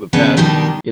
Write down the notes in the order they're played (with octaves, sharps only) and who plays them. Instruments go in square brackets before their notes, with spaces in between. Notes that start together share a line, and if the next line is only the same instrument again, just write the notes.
[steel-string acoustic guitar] D#2 C#3 B3 D4
B2 D#3 G3 D4 G4